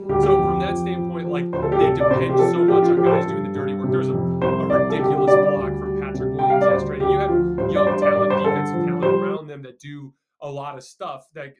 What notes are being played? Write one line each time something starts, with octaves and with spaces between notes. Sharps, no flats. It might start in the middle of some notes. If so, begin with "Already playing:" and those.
Already playing: G3
D2 G4
G4
F2
F3
F3
F3
D2 C5
A4
G4
C3 A4
D5
C3 C5
G4
F3 A4
F4
F3 G4
F4
F3 G4
C5
A4
G2
G2
C3
F2
C2 C5
C2 D5
A4
D3 G4
G4
G3 D5
D5
D2
G3
C3
G3 G5
F5
D5
D2 C5
D2 G4
F3 F4
G2 C5
D5
G2 C5
D5
G2 D5
C5
D3 A4
F3
G3 C5